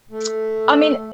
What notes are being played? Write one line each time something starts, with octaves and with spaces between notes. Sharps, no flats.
A3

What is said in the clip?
I mean,